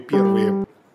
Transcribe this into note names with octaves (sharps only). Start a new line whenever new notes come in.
G3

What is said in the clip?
первые